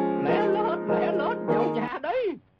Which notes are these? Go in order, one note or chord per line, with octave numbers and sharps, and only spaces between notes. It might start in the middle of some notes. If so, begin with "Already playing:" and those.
Already playing: F3 G#3 C#4
F3 G#3 D#4 A#4
F3 G#3 D#4 A#4
D#3 A#3 D#4 G#4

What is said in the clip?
Lẽ lên, lẽ lên, vào nhà đi.